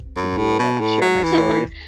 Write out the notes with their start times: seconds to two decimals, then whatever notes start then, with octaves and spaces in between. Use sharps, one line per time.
0.16 F#2
0.37 A2
0.59 B2
0.80 A2
1.02 F#3
1.24 E3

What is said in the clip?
to do like share my stories